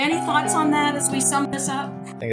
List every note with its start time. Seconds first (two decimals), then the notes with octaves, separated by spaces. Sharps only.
0.11 C3 F#5 G#5
0.28 C3 F5 G5
0.45 G#3 F#5 G#5
0.62 F3
0.79 C3
0.96 C3
1.12 G3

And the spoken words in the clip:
any thoughts on that as we sum this up? I think